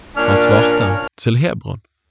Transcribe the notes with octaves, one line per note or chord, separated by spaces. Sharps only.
A#2 C#4 D4 F6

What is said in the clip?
Han svarte, til Hebron.